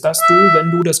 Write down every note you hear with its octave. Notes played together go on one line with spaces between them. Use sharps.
E5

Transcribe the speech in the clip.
dass du, wenn du das